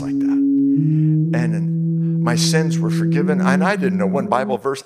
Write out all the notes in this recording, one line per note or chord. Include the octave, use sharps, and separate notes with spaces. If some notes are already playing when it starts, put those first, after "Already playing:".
Already playing: C#3
D#3
E3
F#3
F#3
G#3